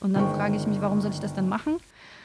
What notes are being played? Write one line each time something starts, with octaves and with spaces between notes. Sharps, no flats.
G1 D#3 G#3 C5 G5 C#6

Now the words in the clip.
Und dann frage ich mich, warum soll ich das dann machen,